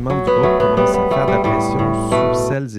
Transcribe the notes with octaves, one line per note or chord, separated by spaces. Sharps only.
F#3
B3
F#3 A3
B3
G3 B3
B3
G3 A3
G3
A2 G3
A2
B2 A3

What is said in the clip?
membres du groupe commencent à faire de la pression sur celles